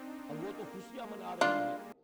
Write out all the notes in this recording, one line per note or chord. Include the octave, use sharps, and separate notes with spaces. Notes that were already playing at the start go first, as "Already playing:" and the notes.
Already playing: C4 D4 D#4
A#3
A#3
G#3
G3 D4 F4